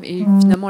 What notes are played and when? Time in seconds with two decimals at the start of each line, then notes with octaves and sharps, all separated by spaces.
0.19 G#3
0.26 G3